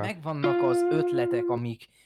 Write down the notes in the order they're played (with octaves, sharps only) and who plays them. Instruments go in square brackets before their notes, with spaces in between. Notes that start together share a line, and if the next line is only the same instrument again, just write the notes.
[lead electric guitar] F4